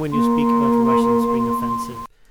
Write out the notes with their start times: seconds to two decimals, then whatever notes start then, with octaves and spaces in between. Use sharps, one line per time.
0.12 A#3 C6